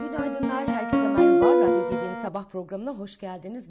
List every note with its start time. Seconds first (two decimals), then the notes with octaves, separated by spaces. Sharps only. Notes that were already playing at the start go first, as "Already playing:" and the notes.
Already playing: A#3
0.19 C#4
0.43 A#3
0.68 A#3
0.93 C#4
1.18 F4
1.42 B4
1.68 A#3
1.92 A#3